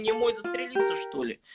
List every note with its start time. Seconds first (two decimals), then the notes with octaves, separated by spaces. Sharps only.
0.08 A4
0.44 F4
0.75 G4 A#4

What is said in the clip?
немой, застрелиться, что ли?